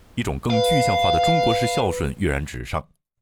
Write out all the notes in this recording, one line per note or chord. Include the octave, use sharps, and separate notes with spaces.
B4 F5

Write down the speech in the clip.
一种更具象化的中国式孝顺跃然纸上。